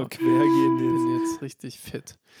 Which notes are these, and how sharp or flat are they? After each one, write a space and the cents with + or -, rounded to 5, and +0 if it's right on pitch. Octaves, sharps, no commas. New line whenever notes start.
E4 +5
E4 +0